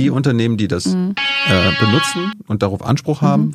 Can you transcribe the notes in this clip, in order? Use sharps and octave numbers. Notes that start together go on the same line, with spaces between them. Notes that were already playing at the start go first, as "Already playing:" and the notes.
C#4